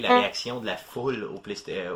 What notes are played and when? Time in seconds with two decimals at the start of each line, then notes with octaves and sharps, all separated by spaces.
0.09 B3